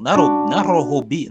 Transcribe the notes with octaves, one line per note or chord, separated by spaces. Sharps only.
D4 F#4 D5